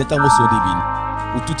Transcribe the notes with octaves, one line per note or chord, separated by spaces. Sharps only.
A5 A#5 D6 E6 F#6 G6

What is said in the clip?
interventions divines ou toute